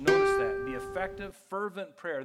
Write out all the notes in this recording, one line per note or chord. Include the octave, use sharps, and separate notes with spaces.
G4